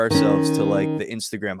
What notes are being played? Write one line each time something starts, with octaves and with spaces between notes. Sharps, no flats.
D#3 C#4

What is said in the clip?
ourselves to like the Instagram